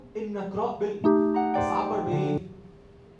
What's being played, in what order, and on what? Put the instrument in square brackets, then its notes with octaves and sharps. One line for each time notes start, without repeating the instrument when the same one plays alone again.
[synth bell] A3 D#4 G4
[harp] F#5 A#5
C5 D5 G5
D3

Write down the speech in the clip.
إنك راقبل بس عبر بإيه؟